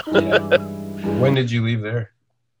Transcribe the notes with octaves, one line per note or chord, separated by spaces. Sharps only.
D#4
G2 E3 G#3 E4
G2 E3 G#3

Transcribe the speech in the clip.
Yeah. when did you leave there?